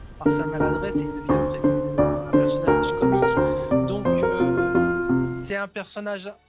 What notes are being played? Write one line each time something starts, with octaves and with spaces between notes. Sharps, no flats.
D3 A#4
D2 A#4
D3
D2 C5
D3 C5
D2 D5
D3 C5
D2 A#4
C3 A#4
G4
A#4
D2 C5
C3 D5
F2 C5
A#4
C3 F4
F4
F2 F4
C3